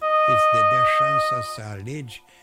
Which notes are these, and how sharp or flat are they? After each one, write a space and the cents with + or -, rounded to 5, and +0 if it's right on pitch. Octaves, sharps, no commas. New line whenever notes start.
D#5 -10